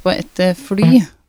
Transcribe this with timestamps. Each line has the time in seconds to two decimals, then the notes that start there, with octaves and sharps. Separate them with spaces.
0.82 E3